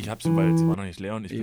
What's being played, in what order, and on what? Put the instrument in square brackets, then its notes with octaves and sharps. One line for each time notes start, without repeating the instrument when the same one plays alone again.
[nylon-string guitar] E3